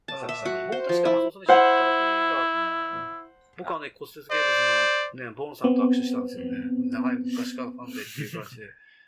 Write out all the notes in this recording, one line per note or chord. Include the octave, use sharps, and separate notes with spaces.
A5
E5
F#4
C5
F3
E4
E4 C5 F#5
C5 D5
B3 C4